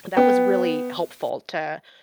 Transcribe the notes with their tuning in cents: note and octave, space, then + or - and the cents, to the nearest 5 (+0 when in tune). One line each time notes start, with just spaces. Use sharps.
B3 +10 G5 +0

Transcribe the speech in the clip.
that was really helpful to